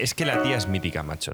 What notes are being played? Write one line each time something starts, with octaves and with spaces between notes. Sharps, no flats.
E5
D#4 F#4 C#5 D#5 F#5